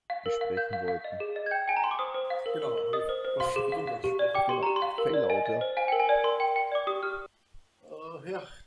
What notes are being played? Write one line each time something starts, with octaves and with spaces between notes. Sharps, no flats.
F5
A#4
F5
F5 G6
F5
F5
D#5
G#4
D#5
G#6
G5 G6
G5 G#5
A#5
G5 C6
D6
C5 D#6
C5
F5
A#4
A#4
A#4
D#5 D#6
C5
C5
F5 C6
G#4
F5
F5
G4
D5
G5 D6
G4 C6
G4 A#5
C6
F5
A#4
D5
D#5 G#5
D#5
C5
F5 G#5
A#4 G5
G#5
D5
A#4 C6
G5
G5
D5 D6
G4 D#6
G4 F6